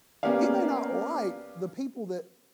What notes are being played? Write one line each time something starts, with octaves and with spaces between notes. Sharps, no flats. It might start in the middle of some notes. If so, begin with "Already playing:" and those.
A#3 B3 C#4 G4 D5 F5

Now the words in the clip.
He may not like the people that,